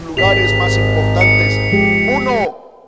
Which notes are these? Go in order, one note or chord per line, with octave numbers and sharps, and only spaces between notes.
G#1 G#2 G4 B6 F7
C#7
F3 G#3 G4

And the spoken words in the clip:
lugares más importantes, uno